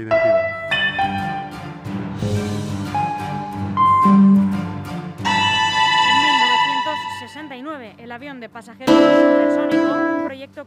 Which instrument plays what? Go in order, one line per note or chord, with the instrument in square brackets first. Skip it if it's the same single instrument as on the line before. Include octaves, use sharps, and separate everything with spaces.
[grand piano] E5
A6 D#7 F#7
G5
[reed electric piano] G#2
G#5
C6
G3
[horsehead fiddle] A5 B5
[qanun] C4 D4 E4
E4